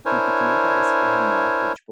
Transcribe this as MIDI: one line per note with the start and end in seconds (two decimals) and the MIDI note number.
0.05 1.73 62
0.05 1.73 64
0.05 1.73 70
0.05 1.73 72
0.05 1.73 73
0.05 1.73 80